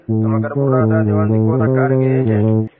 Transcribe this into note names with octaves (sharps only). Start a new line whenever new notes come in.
A2
C#3
C3
A2
G#2
A2
C3
A2
C3
C3
A2
G#2
A2